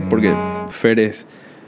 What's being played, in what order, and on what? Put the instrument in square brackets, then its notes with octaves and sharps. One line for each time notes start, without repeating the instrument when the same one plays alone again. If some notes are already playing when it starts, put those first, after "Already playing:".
Already playing: [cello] F#2
[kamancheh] G#3